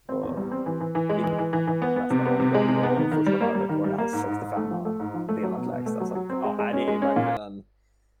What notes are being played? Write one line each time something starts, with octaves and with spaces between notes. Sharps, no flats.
C4
E2
G3
C4
E3
E3
E3
G#3
E3
E3
E3
E3
B3
B3
C3
B3
C3
G#3
C3
B3
D#3
D#3
G3
A#3
G3
D#3
G3
A#3
G#2
G#2
G#2
A3
F3
A3
G#2
F3
A3
F#3
B2
B2
A3
F#3
F#3
C4
G#3
G#3
C#4
G#3
C#4
A#2